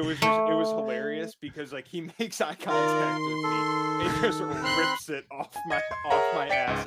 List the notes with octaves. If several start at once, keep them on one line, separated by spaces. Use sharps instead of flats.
A3
D#3 F4 A#4 D5
C6
A4
C4 B5 C6 F#6
G#5
D#5 G#6 C#7
C6
G#4 A#4 C#5 E5 F#5 A#5
D5 G5 B6 C#7 D7
C#2 G#2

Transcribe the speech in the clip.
was just it was hilarious because like he makes eye contact with me and just rips it off my off my ass